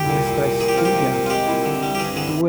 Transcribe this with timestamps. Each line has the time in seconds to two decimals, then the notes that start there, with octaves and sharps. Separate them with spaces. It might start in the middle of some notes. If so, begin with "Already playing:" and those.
Already playing: G4
0.09 A#2
0.26 A#2
0.44 A#2
0.61 A#2 G#4
0.68 G4
0.77 A#2 F4
0.85 G4
0.96 A#2
1.13 A#2
1.26 F4
1.30 G#3 G4
1.48 A#2
1.65 D3
1.83 G3
1.95 G4
1.99 G2 G#4
2.16 D3 G#4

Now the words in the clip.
nuestra, es tuya. Tú